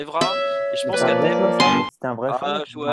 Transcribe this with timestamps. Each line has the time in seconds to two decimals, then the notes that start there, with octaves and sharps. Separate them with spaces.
0.21 C#5 E5
0.94 F3 A#3 B4 D5
1.60 G2 A#2 D3 B3 G#5 A5 C6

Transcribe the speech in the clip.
Evra. Et je pense qu'à terme, c'était un vrai ah, choix.